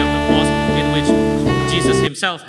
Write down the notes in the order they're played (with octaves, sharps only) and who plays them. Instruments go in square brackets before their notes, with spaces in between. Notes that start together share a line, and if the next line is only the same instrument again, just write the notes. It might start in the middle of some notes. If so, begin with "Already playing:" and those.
Already playing: [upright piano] D2 [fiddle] D4
[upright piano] D3 A3 E4
D2
D3 A3 E4
[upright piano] C2 [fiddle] F#4
[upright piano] C3 G3 C4 G4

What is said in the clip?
of the cross in which Jesus himself